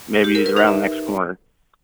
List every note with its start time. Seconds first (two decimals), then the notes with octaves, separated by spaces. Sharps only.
0.24 G4
0.35 A#4
0.46 B4
0.57 D#4
0.67 E5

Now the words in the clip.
Maybe he's around the next corner,